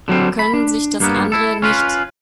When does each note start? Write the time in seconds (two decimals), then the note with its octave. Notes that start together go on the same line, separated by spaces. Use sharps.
0.08 D3 F#3 G3 C4
0.39 B5
0.54 D4
1.00 G2 A#3 B3
1.32 E4 A4
1.62 C#4 F4 B4